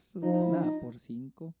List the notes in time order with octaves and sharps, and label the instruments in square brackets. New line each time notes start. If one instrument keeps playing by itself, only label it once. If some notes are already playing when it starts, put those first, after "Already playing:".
[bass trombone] F3 [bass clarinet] D#4
[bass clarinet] D#4
E4
D4
D#4